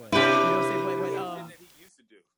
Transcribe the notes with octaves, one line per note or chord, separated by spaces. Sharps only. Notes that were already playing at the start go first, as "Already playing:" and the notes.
C3 D4 E4 G4 B4